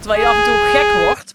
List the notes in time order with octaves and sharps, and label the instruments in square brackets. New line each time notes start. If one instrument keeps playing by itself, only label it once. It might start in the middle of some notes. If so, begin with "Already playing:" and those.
[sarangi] G#4